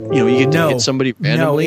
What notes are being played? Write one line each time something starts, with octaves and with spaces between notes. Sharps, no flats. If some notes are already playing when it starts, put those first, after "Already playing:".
Already playing: A2 F3
G4
F4